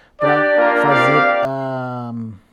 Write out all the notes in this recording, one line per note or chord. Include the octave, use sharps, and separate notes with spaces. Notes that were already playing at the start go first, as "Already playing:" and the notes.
D4 G4 D5
A#3 D4 F4 A#4
C4 G4 D5 F5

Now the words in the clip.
para fazer a,